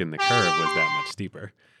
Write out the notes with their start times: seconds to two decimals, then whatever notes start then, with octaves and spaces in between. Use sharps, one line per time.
0.19 G4
0.66 C6